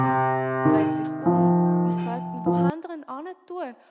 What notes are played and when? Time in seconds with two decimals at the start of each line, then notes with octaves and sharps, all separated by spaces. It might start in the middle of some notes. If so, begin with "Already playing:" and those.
Already playing: C3
0.65 D#3
1.26 F3
2.46 F3